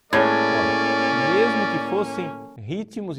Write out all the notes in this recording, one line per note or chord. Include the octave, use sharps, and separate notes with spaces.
A2 G#3 A#3 C#4 C#5 D5 G#6